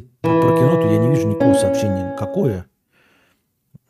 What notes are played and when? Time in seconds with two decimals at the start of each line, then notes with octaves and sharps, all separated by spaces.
0.24 E3
1.40 C#4